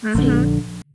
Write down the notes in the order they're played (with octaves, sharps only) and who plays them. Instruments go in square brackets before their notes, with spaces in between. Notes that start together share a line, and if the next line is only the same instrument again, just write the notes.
[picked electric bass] A#1 D3